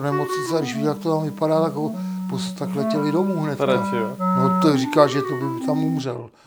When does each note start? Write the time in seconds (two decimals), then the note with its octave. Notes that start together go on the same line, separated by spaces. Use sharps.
0.11 F#4
0.29 F#4
0.47 E4
0.60 B3
0.73 A3
0.86 G3
1.53 F#3
1.66 G3
1.80 A3
1.93 F#3
2.59 F#3
2.76 A3
2.94 G3
3.65 G3
4.18 F#3
4.71 C4
4.84 D4
4.97 F#4
5.11 G4
5.24 F#4
5.41 E4
5.59 C4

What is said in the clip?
nemocnice a když viděl, jak to tam vypadá, tak ho tak letěli domů jo? No to říká, že to by tam umřel.